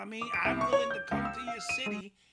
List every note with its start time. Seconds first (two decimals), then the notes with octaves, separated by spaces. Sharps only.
0.21 D6
0.34 D7
0.45 C2
0.61 C#6
0.73 C#5
0.91 G6
1.11 C#2
1.25 E6
1.47 F5
1.69 D#7
1.86 G#3